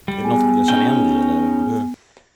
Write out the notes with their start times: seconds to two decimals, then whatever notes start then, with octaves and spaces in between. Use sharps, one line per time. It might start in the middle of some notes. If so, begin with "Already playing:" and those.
0.08 G3
0.22 B3 G#4 G#5
0.68 C#4 D#4 G5